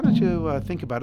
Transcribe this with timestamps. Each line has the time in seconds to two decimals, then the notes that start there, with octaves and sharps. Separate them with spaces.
0.04 C3 E3 G#3 A#3
0.28 G1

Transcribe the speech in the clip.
don't you uh, think about